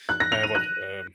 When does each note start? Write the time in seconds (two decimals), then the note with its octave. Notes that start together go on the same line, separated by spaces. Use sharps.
0.09 F#6
0.20 A#6
0.32 F7
0.43 D#7
0.55 F#6